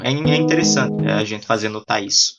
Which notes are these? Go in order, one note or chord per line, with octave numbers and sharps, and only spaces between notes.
D#3 B3
G#3
D#3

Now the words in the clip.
É, é interessante é, a gente fazer notar isso.